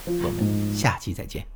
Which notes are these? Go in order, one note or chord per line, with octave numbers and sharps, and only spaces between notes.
F3
G#2